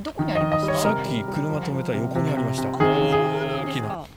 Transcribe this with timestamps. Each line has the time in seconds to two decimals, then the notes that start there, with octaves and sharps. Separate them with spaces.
0.19 D#3
0.35 D#5
0.41 D#3
0.52 D#5
0.63 G3
0.68 C#5
0.84 C3 A#4
1.05 G3
1.28 G3
1.49 F3
1.72 F3
1.93 C3
2.15 C3
2.37 C3
2.58 C3
2.80 D#3 G#4
3.02 D#3
3.12 G#4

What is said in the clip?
どこにありました？さっき車止めた横にありました。あそうなんですか。